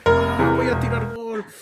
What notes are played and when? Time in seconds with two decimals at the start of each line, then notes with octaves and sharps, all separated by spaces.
0.06 F1 A#4
0.39 E2 C3 E3
0.72 E1